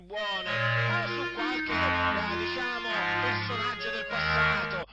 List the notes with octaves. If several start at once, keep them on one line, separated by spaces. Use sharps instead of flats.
D#5
A#2 G#3 C#5
A#4
F4
D#4
F2 F3 G#3
F4
G#2 F3 G#3
G#4
C#5
D#2 D#3 G#3 A#4